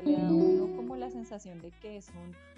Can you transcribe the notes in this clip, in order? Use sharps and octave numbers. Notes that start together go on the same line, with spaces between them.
D4
F3
E4
F#4